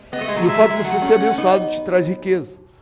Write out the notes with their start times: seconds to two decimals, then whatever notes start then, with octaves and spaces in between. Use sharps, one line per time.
0.13 B3 D#5
0.21 A3
0.28 G#3
0.36 F#3 A3
0.48 G#3 E5
0.59 F#3
0.70 G#3
0.84 F#3 A3 F#5
1.01 A3 C#4
1.20 A3 C#4
1.38 B3 D#4